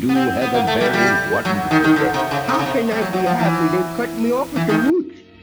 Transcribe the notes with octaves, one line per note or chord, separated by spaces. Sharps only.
B3
C4
B3
A#3
A3
G3
G3
F#3
D#3
D#3
D3
C3
C#3
C3
C#3
C3
G3
F#3
F#3
F3
E3
E3
D#3